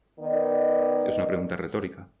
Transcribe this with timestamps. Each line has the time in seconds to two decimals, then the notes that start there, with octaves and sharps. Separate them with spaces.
0.19 D#3 B3 D5 D#5